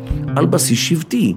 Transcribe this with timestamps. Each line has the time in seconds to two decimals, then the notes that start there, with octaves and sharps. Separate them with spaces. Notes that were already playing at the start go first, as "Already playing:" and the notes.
Already playing: A#2 C4
0.10 D3
0.28 C3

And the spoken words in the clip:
על בסיס שבטי.